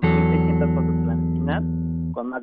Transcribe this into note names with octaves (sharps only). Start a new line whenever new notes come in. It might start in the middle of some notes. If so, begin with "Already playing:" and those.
E2 F#3 A4